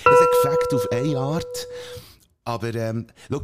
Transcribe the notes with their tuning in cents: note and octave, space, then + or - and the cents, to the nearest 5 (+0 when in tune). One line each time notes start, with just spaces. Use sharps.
B4 -5 E6 +40